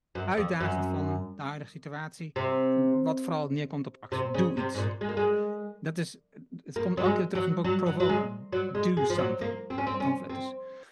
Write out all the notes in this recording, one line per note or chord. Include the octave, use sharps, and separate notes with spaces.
F#2
F2
F#2
C3
C3
C#3
C3
G#2
A#2
G#3
A#3
G#3
A#3
F#3
G#3
F#3
F#3
F#3
F#3
G#3
F#3
G#3
G#3
F3
F#3
A#3
C4
C#4
C4
C#4
C4